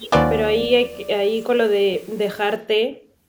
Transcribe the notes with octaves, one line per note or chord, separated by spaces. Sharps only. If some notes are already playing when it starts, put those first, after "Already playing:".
D#2 F3 F#3 C#4 B4 D5